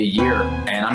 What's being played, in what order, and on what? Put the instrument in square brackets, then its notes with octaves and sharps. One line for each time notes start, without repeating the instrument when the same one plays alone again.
[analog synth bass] D#2 [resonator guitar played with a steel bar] B2 B4 [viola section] B3 C5 G#5 [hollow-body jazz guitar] C4 G5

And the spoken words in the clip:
a year, and I'm